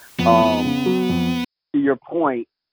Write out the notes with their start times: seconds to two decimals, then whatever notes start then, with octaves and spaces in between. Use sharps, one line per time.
0.19 F2 B3
0.42 F2
0.64 C#3
0.86 F#3
1.09 F2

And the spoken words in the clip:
Um, to your point,